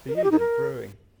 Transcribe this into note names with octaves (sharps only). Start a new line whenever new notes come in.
A#4
D#5
G4
D#4
A#4